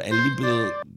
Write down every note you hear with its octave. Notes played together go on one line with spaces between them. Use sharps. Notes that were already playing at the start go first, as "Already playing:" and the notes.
C5
D5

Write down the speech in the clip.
è l'impeto